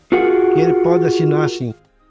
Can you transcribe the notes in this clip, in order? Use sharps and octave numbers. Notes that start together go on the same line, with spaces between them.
F4 F#4 G#4 A#4 F#5